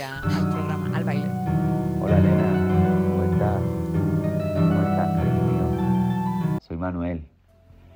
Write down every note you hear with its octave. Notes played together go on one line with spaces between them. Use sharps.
F#6
G2 D#3 F#3 E6
D#6
C6
B2 G3
F#5
E2 D#3 F#3
F#2 D#3 F#3 D#5
C5
E5
F#5
F#2 E3 G3 C5
B4
E2 B2 G3
C5
G2 D#3 G3
D#5
E5
G2 E3 G3 E5
F#5
E5
E2 B2 F#3
E5
G5
B2 F#3 A5
G5
A5
B5
D#3 F#3